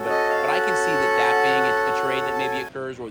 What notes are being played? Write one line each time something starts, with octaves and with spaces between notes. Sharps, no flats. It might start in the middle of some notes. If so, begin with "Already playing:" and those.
Already playing: C#4 F#4 A4
D#5
F5
F#5
A5
G#5